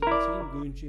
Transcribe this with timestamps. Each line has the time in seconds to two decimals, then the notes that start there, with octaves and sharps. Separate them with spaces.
0.02 A#4
0.07 E4
0.12 D5